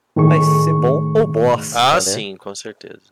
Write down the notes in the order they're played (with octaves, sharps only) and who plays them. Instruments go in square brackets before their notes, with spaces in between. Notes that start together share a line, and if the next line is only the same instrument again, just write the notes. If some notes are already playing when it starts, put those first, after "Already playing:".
[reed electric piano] A2 D#3 A3 G#4 C#6